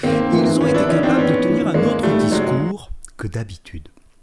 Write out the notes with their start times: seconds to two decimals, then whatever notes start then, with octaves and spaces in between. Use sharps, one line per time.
0.03 G#1 A#3 C4
0.32 G#2 E3
0.61 G#1 B3 C#4
0.74 D4 E4
0.89 G#2 E3 C#4 D#4
1.03 C4 D4
1.17 G#1 B3 C#4
1.46 G#2 E3
1.74 G#1 G#3 A#3
2.03 G#2 E3 G3 A3
2.32 F#1 F#3 G#3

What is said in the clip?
ils ont été capables de tenir un autre discours que d'habitude.